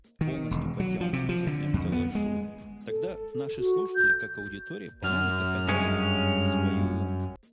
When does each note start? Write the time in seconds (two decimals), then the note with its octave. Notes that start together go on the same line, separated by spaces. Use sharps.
0.21 D#3
0.51 E1
0.80 F#3
1.01 F3
1.13 C3
1.29 F3
1.47 D3
1.74 F2
1.92 B3
2.15 G#3
2.89 A4
3.58 F#4
3.96 G6
5.03 F#2 F6
5.68 G2 G#3 C#4